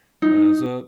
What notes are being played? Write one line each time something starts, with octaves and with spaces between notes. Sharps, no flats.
D#4